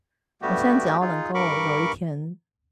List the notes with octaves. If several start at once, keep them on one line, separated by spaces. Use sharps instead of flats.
G2 G3 A3 B3 F#4 G4
D#4 F4 G#4
G2 A#4 B5 C#6 D6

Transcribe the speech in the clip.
我现在只要能够有一天，